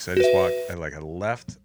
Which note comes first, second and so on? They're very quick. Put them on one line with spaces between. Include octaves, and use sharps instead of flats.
F#4 B4 E5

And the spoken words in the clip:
So I just walked. I like I left.